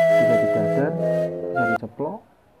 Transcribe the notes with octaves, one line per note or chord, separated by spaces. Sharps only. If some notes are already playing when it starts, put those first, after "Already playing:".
Already playing: E3 E5
G#2
E3
F2 D#5
F2
F5